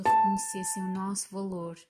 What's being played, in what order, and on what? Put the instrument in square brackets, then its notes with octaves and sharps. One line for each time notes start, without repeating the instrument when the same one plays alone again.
[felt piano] A5